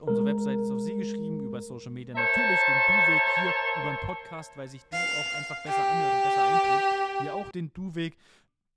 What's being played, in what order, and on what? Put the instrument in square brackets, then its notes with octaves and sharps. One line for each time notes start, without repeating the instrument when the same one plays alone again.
[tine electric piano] G#3 A#4
[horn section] A#4 C5 C#5 E5 A5
[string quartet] F5
G4